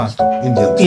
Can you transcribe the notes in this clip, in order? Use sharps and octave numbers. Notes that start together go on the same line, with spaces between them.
A3 C#5 F#5
C#4 B4 E5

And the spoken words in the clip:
prostu. Indian TikTok.